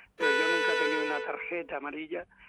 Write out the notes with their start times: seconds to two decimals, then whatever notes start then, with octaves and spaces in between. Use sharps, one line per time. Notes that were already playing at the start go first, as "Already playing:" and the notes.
0.19 A4 B4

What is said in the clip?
pero yo nunca he tenido una tarjeta amarilla